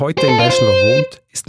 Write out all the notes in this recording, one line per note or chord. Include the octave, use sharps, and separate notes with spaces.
C5
A4
F4
C5